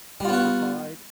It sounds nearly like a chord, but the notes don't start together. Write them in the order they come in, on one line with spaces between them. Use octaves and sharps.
G3 F4 B3 F#4